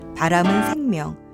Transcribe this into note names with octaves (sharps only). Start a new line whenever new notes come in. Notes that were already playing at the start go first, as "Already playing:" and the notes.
Already playing: E3 E4
A2 G3 D4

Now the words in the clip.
바람은 생명,